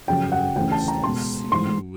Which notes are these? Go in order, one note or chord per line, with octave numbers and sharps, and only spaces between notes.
F2 C#3 F#3 G5
F#5
D2 C#3 E3 G5
A5
A#5
B2 G#3 B3 C6
G#2 E3 A3 C6